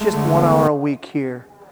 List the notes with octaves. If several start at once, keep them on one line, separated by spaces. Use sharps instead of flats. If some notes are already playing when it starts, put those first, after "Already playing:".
Already playing: G#3 A3
D3 A3
B3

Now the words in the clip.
just one hour a week here,